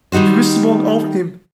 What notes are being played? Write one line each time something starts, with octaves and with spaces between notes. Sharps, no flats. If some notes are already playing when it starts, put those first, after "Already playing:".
D#3 G3 D#4 F#4 C5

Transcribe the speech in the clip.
wir müssen morgen aufnehmen.